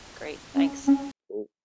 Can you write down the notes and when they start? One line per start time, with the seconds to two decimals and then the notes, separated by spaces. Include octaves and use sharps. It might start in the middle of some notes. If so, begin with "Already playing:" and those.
0.56 C#4
0.88 C#4